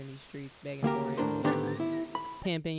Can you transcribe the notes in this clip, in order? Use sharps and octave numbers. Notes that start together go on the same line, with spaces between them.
D2 A#3 G4 A#4
D#2 A2 F3 D4 A#4 C5
A2 D3 D#3 B3 G4 C5
E4
B5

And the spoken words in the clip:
in these streets begging for it, pimping